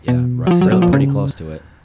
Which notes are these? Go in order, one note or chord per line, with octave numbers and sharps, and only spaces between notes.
B2
F#3
F3
F#3
F#3
F3
C#3